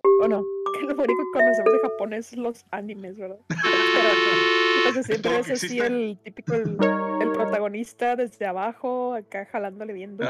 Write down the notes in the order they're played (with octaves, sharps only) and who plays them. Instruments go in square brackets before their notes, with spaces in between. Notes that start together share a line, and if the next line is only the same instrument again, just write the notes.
[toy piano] G4
D6
F#4
E5
A4
[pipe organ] F4 F#4 A4
[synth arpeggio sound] G3 D#4 A#4 C#5